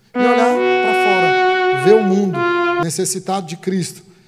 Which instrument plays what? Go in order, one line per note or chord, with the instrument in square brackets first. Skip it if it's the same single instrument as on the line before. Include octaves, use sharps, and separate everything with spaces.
[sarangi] B3
F#4
F4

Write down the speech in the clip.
E olhar para fora, ver o mundo necessitado de Cristo.